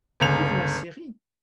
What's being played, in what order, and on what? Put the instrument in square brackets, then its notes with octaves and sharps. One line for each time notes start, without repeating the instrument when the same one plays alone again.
[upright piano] G1 C#2 F7